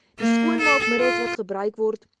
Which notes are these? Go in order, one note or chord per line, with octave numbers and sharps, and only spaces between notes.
A#3
A4
F4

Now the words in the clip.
die skoonmaakmiddels wat gebruik word,